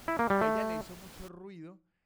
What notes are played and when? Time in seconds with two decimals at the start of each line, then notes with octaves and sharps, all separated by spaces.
0.08 E4
0.19 A#3
0.30 G3
0.41 A3